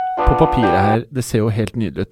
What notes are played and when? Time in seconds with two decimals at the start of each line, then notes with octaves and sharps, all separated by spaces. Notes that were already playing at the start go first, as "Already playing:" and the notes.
Already playing: F#5
0.17 B3 D4 F4
0.63 G3 G5